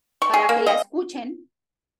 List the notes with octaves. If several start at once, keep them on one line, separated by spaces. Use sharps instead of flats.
C#6
G#4
A#3
D#5